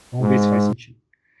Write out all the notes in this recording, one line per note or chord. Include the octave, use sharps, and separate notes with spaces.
G#2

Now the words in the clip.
Vamos ver se faz sentido.